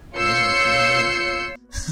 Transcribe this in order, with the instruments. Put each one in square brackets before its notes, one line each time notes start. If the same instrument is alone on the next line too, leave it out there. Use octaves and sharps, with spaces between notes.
[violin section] F4 C#5 E6 G6 C7 C#7